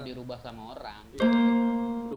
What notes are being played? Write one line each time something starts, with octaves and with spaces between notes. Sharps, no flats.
A#3 C5